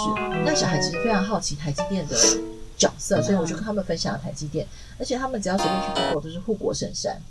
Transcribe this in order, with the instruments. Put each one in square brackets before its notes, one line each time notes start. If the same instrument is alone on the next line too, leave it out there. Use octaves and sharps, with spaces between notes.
[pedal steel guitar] G#3 A3 G#4 [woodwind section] F#4
[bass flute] E3 [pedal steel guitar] G4 E5 G5
[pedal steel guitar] E3 G4 [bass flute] D5
[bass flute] F#3 [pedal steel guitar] A#5
[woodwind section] G2 [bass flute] B4 [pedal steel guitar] D#5
[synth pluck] D5 A5
A#3 E4 A4 A#4
A#2 D#5
[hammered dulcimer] D#3 D#4 [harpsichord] C#4 F4
[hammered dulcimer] C#3 [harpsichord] B3 E4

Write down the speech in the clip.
哦、那小孩其实非常好奇台积电的 角色，所以我就跟他们分享了台积电，嗯、而且他们只要随便去 Google 都是护国神山。